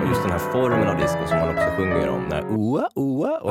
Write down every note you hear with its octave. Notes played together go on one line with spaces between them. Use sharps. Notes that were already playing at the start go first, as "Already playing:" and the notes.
Already playing: G2 D#3 F#3 A3 C4
B4
F2 C#3 E3 C#5
D5
E5
E5
D#5
C#3 F#3 D5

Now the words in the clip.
Och just Mm. den här formen av disco som man också sjunger om, den här oa, oa och